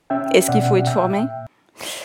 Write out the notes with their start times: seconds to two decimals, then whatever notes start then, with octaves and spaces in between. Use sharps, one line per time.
0.10 C#4 E5 G5
0.48 B2 D5 F#5
0.87 A#2 E5 G5